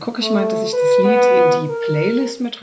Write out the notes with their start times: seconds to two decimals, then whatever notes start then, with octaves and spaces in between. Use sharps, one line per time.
0.21 A3
0.73 B4
1.04 B3
1.70 A#4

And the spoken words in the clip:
gucke ich mal, dass ich das Lied in die Playlist mit